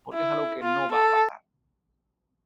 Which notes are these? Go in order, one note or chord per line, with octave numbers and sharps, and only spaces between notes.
E4
F4
A4